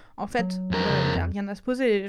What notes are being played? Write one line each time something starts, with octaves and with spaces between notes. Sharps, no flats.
F#3
F2 A#4
C#3
F2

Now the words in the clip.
en fait, il n'y a rien à se poser.